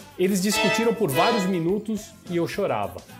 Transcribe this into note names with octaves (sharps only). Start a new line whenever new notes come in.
D#4 A4 E5 A5
E4 B4 D#5 G#5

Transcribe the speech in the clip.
Eles discutiram por vários minutos e eu chorava,